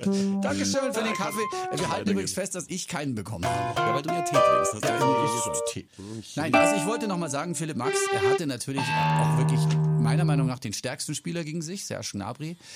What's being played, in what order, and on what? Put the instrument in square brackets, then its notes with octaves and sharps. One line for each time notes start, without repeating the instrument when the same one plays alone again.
[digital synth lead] G3
G2
C#4
A3
C6
F#4
B5
G2
[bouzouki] B2 F4 B4
D#3 F4 C5 F#5
F4
G4 B4 D5 D#5
B3 D#4 F4
A#4 D5
[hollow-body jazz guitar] D4 [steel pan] E5 G5 D6
[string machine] G4
[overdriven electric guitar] D#2 A5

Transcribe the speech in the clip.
Dankeschön für Ja, den Kaffee. Wir halten übrigens fest, dass ich keinen bekommen habe. Ja, weil du ja Tee trinkst, hast Ja, du ja vorhin schon gesagt. Tee. Hm, Nein, also ich wollte noch mal sagen, Philipp Max hatte natürlich äh, auch wirklich meiner Meinung nach den stärksten Spieler gegen sich, Serge Gnabry.